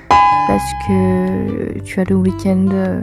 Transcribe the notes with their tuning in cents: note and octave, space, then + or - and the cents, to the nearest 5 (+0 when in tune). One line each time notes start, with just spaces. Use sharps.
G#5 -20 B5 +30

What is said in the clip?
parce que tu as le week-end